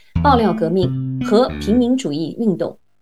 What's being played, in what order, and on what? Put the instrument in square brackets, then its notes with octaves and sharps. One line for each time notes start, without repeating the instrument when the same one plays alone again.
[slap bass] E2
A3
C3
B3
D2